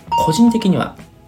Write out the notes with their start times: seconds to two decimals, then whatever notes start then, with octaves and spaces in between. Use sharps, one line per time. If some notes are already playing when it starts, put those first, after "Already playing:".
0.12 A#5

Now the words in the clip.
個人的には